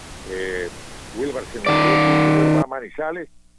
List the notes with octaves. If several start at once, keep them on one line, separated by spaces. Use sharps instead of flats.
D#3 D5